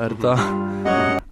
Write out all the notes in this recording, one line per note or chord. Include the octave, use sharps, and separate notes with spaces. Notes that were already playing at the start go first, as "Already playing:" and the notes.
G2 F4
F#2 C#5 D#5 F#5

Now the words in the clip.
Erta. Mhm.